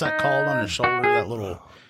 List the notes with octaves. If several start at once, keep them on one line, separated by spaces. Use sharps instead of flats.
D#4
F#4
G#4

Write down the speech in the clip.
that called on your shoulder? That little